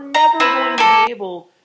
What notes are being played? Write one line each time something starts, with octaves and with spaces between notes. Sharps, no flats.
A#5
C4 E4 B4
A#3 A4